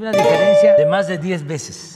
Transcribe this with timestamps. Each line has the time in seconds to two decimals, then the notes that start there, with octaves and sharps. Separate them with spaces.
0.13 D5
0.18 G#4
0.24 A#4
0.29 C#5
0.34 D5